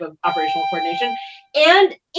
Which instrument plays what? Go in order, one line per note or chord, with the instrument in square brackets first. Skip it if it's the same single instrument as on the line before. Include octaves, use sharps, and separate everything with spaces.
[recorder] G5